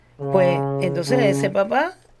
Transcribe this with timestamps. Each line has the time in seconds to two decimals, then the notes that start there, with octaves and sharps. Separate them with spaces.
0.21 C#3
1.07 C#3